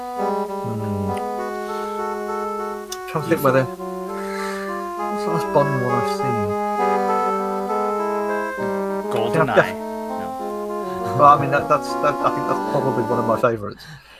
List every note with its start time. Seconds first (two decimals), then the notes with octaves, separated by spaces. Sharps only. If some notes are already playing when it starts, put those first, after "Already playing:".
Already playing: B3
0.17 G3 G#3
0.48 G3 G#3
0.78 G3
1.08 B3
1.38 F#4
1.68 A4
1.98 F#4
2.28 A4
2.58 F#4
2.88 F#4
3.18 G3 A4
3.48 F#3 F4
3.78 F#3 F4
4.08 G3 A4
4.38 D5
4.68 F4
4.98 G#3 G#4
5.28 E4
5.44 G3
5.59 C#5
5.88 G3 G#4
6.18 G#4
6.33 G#3
6.48 G#4
6.78 G3 B3
7.08 A4
7.23 G3
7.39 B3
7.68 G#3 A4
7.99 E4
8.29 C5
8.58 G3 D#4
8.89 D#4
9.03 G#3
9.18 D#4
9.48 A3 D#4
9.79 D#4
10.09 C4
10.39 G#3 F4
10.68 F4
10.83 F#3
10.99 A#3
11.29 E3 C#4
11.59 C#4
11.74 B2
11.89 F4
12.19 B2 D4
12.49 G3
12.63 A2
12.79 D4
13.09 A2 G3